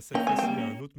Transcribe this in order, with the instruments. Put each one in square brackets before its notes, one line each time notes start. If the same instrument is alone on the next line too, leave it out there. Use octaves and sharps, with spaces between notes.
[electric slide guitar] A#3 C#4 [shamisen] G5
[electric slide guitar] G#3 C4 [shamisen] G#5
[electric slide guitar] G3 A#3 [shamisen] G5
[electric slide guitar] A#3 C#4